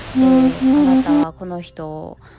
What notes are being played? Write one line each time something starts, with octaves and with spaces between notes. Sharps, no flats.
C4
C4
D4
C4
D4